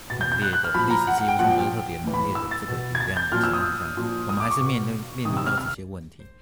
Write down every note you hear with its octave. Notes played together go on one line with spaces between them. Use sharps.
B2 A6
G6
G6
F#6
F#6
F6
A#2 F3 B5
A#5
F#5
F#5
G5
A#2 F3 F#5
G5
G5
A2 E3
B5
E6
A6
B2
G#6
A6
G6
A#2 F3 F6
E6
D#6
A#2 F3
D#6
D6
C#6
B2
C3 D#3 D#6
E6
F6
F6